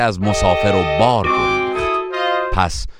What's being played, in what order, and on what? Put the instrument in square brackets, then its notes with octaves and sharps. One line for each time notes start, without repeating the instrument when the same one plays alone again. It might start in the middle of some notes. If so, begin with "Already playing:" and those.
[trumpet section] G4 A4 D#5
[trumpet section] G#3 C4 [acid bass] F#4 [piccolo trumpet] D6
[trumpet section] E4 G#4 A4 [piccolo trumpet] D#6
[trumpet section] F4 D#5 [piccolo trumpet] C5